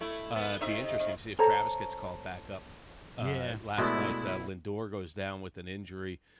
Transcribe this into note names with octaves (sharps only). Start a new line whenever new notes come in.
A3 E4
B3
C3 D#4 E5
C3
A4 C5 C#5 A#5
B2 G#3 A3 B3 E4 D5 E5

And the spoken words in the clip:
Uh, it'd be interesting to see if Travis gets called back up. Uh, Yeah. Last night, uh, Lindor goes down with an injury,